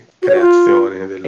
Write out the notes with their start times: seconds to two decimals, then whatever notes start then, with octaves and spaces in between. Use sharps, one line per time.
0.22 F#4
0.28 C#5
0.34 F#4
0.40 F4